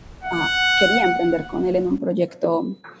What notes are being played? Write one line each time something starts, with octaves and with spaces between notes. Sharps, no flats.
F#5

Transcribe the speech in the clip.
a, quería emprender con él en un proyecto